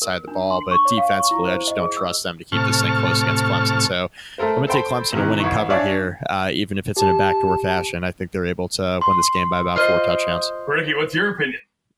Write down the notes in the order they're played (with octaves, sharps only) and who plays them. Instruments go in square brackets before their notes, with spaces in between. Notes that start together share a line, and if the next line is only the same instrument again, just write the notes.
[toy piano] A#4
D4
C6
C#6
C#5
F5
C#6
E4
C5
D#5
G#4
E6
[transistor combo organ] A2 C3 A5 C#6 F6
[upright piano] A3 A4 A#4 C5
A4 C5 G5 B5
C3 D#3 E3
A1 E4 C#6
D4 C#5 D5 E5 F5 G#5
[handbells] G4 [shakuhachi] A5
[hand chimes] C6
[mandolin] F4 C5 D#5